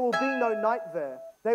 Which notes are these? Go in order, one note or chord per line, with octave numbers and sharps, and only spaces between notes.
E5 G#5